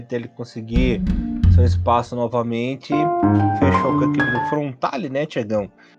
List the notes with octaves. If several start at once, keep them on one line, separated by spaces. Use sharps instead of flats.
F#3
A#3 D4
F2
F4
G#2
G5
F#2
C6
D3
G#6
A5